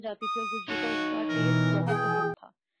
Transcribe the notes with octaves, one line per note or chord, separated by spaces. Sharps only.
D#6
D#4 F#4 C#5
B2 E3 A#4
G#4 G5